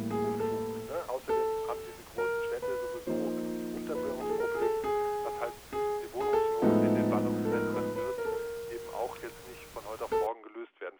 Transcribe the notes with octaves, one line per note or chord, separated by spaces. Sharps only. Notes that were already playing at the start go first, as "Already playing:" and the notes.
Already playing: A2 E3 G3 A#3
G#4
A4
A4
A#4
B4
F3 A#3 D#4 C5
B4
G#4
A4
A#4
G#4
A4
G#4
G#4
G#4
A4
A2 F3 G#3 B3 D#4
A4
A#4
B4
B4
A#4
A4
A#4
A4